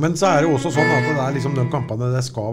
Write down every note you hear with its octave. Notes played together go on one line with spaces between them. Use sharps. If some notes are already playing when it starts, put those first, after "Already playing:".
C#4
B2 A4
E3